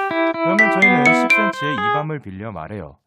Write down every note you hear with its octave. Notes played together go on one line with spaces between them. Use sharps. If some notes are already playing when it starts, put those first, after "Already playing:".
Already playing: G4
E4
E4
G4 B6
B3 C7
E4 C#7
C5 D7
C5
G#4